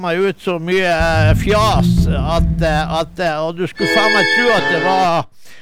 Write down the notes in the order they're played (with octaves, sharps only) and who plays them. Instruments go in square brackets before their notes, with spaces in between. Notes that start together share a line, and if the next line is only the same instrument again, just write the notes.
[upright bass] E3
G#2
B3
F#3
A#2
F3
E2
C2
E3
[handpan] E4 G#4 B4 [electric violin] A5 [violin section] G#6 C#7
[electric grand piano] C#3 [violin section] A4